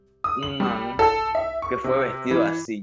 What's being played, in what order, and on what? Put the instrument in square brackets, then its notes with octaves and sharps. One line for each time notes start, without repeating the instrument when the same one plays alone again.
[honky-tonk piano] D#6
F#7
G3
A4
E5
C#6
C3
E3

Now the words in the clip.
un man que fue vestido así.